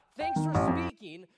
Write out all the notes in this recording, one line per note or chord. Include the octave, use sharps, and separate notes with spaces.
G5
D#3
A1
F2